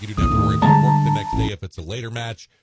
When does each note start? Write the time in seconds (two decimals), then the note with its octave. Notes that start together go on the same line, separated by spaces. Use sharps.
0.17 A#1 E2 D#6
0.31 D#2 A2
0.62 D3 G3 G#3 A5 A#5
1.33 A1